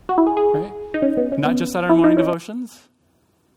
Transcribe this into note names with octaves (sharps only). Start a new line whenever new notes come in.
F#4
E4
G#4
G#4
D#4
C#4
B3
C#4
B3
E4
D#4
C#4